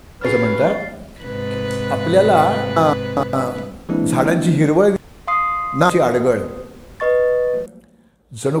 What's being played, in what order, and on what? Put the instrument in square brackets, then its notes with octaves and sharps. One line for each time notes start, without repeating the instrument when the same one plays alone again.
[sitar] F#3 C#4 G#4 [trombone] B4 [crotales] F6 A6 C7
[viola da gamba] G#2 C3 B4
[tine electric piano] E3 G#3 A#3 C4 D4 E4
[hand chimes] F5 C6 D#6 C7
B4 D#5 C#6 A6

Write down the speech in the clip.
असं म्हणतात आपल्याला झाडांची हिरवळ नाची आडगळ. जणू